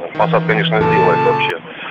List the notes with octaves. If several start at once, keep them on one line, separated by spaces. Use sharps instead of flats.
D#3 E3
A#2 C#3 A4 A5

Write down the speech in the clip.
Passat, конечно, сделает вообще